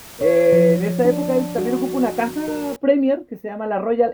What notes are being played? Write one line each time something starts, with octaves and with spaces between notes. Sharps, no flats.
C#5
F3
D4
F#4
A#4